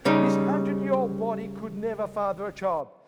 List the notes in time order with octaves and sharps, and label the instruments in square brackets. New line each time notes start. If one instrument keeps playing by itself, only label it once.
[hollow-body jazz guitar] C#3 G3 D#4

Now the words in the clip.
This hundred year old body could never father a child.